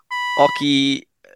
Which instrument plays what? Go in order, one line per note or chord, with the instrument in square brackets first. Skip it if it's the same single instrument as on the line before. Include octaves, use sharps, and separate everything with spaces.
[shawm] B5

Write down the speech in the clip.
aki